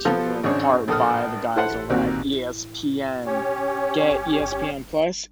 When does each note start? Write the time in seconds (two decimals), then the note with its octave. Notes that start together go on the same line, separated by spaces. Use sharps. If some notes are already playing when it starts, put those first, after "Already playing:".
0.05 F3 B3 F4 A4 C5
0.43 G#1 C#3 D4 G#4 C#5 C#6
0.88 A#1 A4 D#6 F6
1.56 E4 A4 C5 F#5 C6
1.90 D#2 A#2 D#3 C4 F#4
3.26 C#4 G4 C#5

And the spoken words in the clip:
to you in part by the guys over at ESPN. Get ESPN Plus,